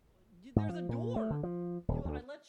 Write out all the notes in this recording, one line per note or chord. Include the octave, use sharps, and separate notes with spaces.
G#2
F3
A#2
A3
D3
F3
D#1
D2